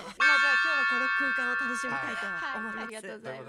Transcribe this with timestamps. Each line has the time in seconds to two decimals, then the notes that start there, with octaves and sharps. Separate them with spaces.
0.20 C#6 D6 F6 G6 A6 C#7